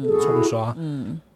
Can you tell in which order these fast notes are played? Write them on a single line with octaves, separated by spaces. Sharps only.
A4 G#4 F#4 E4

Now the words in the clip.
冲刷，嗯，